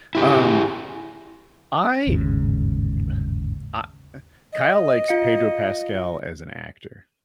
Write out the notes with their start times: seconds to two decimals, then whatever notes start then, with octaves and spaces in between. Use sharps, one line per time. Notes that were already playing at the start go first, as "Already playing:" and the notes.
0.15 E4 G4 G#4
2.07 G1 D#2 G#2 C#3
4.53 D#5
5.08 F4 F5 C#7